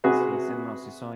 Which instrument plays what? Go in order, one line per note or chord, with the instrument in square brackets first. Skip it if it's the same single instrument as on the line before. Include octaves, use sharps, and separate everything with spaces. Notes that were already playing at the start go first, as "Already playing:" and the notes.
[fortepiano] C3 F#4 G#4 B4